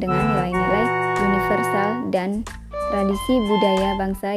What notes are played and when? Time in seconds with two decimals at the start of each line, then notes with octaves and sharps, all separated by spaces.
0.08 D3 E3 B3 E6
0.53 A#2 E3 F#4 A#5 C#6
2.73 D5
3.13 C6
3.48 A5 C6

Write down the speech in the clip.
dengan nilai-nilai universal dan tradisi budaya bangsa